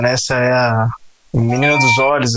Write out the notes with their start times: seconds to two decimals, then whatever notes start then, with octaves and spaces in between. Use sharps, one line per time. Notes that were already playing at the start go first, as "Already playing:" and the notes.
1.49 F#5
1.62 D7
1.74 A#5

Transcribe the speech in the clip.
né? Essa é a menina dos olhos,